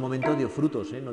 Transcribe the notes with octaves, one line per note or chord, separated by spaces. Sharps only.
D#4 F4 E5 D7